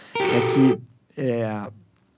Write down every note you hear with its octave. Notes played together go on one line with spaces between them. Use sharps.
F#4 G4 A4 A#4